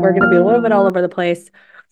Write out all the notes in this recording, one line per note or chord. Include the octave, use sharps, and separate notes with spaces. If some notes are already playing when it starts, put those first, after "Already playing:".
Already playing: F3
A#3 F6
A#3